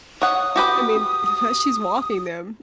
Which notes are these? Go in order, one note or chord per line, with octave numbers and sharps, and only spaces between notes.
C#5 F#5 D#6
F#4 G4 B4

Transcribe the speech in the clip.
I mean, she's walking them.